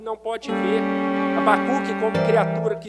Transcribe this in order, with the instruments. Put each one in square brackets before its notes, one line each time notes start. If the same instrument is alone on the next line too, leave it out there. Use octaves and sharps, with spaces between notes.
[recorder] G3 [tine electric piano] A#3 A4 [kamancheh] C#4
[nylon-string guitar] E3 C5 D5 [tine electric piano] A#4 E5